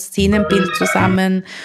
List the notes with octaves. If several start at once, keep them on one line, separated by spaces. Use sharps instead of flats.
E2
A#4 D#5
F3 B4 E6 G#6
D#6 A#6
D#5 E5 F#5 G5 C#6
A2 D4 F4 F5 B5 C#6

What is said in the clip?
Szenenbild zusammen